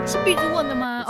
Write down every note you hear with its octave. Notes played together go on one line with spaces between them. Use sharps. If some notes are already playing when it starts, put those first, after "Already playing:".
Already playing: B2 F#3 A3
D5
D#5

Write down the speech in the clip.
是碧珠问的吗？